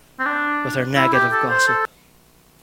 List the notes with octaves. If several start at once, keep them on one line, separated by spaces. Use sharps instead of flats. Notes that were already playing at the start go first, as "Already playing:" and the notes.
C4
D4
E4
G4
A4
C5
A4